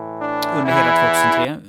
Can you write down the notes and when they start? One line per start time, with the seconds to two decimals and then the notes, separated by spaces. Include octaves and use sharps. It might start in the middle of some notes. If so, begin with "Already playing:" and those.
Already playing: A2 E3
0.20 D4
0.64 E2 E3 E4